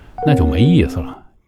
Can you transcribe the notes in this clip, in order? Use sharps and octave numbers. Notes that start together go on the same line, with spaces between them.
C4 A#4 C#5 F#5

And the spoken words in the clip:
那就没意思了。